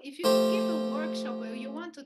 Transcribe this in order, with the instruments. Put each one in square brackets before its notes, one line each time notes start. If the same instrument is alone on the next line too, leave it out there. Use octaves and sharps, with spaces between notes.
[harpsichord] F3 A3 G4 C5